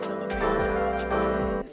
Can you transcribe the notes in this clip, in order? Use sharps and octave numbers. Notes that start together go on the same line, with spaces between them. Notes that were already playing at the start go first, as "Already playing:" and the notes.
Already playing: G2 E3 A3 C4
G5
G2 E3 A3 C4 A5
G5
F5
G5
G2 E3 A3 C4 G5